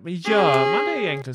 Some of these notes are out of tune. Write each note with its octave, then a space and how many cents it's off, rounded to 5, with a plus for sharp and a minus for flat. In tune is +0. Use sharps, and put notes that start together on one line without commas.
C#4 -35 G#4 -15